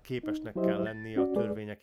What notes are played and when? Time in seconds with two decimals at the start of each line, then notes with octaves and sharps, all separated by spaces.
0.23 D#4
0.56 F#3 E4 G4 C5 D#5 E5
0.87 A6
1.16 C#4 F#4 D5
1.36 G#3 G#4 B4 D5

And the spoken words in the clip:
képesnek kell lennie a törvények